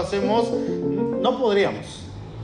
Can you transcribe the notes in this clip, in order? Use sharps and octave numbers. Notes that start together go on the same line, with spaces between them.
C5
C3 B4 C#5
A#3 A#4 C5
C#4 A4 B4
F3 A4
C#3 A4
A#3 A#4
C#4 C5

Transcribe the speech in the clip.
hacemos, no podríamos.